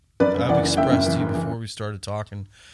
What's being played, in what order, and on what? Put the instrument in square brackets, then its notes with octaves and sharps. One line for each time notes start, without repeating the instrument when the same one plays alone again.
[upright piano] F#2 B4 D5
F#1
E3 D5 F#5
F#1
F#1 E5 G5
F#2
E3
F#1
E3